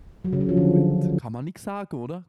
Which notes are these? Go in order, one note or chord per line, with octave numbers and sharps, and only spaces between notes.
F#3
C#3
F#3
F3
D3